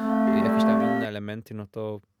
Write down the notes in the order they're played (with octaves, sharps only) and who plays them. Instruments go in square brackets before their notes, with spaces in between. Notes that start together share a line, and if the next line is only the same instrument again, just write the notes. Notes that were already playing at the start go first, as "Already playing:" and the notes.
Already playing: [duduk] A3 [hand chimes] C4
[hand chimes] F5
G4
[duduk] G3
[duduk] A3 [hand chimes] D5
[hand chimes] C4
F5